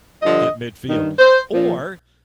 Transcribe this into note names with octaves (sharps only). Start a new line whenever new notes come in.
G2 D3 F3 D#5
G2 D#3
C5
A#2 F3